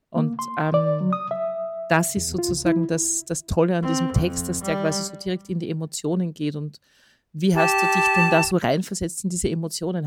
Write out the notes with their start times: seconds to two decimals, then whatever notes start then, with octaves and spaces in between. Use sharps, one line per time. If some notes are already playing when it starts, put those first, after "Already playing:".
0.16 A#3
0.39 C6
0.74 D5
1.01 F#3
1.13 D#6
1.31 E5
2.17 E2
2.38 F4
2.51 C#2
2.65 E4
3.83 C4
4.13 F2
4.63 G3
7.54 G4 A5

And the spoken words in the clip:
Und ähm, das ist sozusagen das, das Tolle an diesem Text, dass der quasi so direkt in die Emotionen geht. Und wie hast du dich denn da so reinversetzt in diese Emotionen?